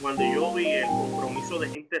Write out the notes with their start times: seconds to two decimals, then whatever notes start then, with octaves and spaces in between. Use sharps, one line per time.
0.17 G3 A#3 F4 A#4 G5
0.41 F5
0.65 D#5
0.83 G#5
0.88 A#2 G3 C4 D#4 A#4 G5
1.13 G5
1.36 A#5
1.60 A#2 C4 A#4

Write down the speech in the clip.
cuando yo vi el compromiso de gente